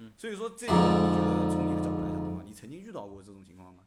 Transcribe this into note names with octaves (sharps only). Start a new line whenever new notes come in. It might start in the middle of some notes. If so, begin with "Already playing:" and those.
F2 G#2 D3